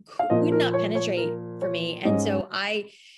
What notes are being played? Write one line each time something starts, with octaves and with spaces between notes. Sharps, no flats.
F5
A#2 F3 A#3 D#5
A#4
C#5
C#5
A#4
C#5
G#2 G#3 C#4 D#5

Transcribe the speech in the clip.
would not penetrate for me. And so I